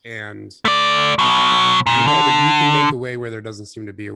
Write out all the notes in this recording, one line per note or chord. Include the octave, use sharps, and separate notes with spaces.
A3 D5
B2 F#3
A#2
D3